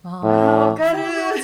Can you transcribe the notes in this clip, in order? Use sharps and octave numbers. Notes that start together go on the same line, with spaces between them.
A2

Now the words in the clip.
ああわかる。